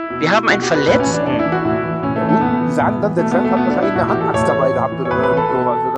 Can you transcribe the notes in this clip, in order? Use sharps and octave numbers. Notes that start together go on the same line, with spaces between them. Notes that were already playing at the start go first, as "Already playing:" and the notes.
Already playing: E4
B2
B2 F#4
G4
B4
A2 B4
C#4
E3
D4
A2 D4
E4
E3
F#4
A2 E4
E3
A2 C#4
A3
E3
A3
A2 B3
E3
A2
E3
B2 A3
B3
A3
B2 B3
D4
E4
A2 F#4
G4
E3
A4
A2 C#5
E3
A2
E3
C#5
A2 B4
B4
E3
A4
B2 A4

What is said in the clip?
Wir haben einen Verletzten. Ja und? Die sagen dann, der Tramp hat wahrscheinlich eine Handaxt dabei gehabt oder irgend sowas oder